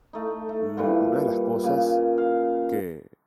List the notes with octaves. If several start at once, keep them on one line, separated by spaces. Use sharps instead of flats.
A3 D#4
A3
G2 A#2 E3 G3
A#2 C#3
F5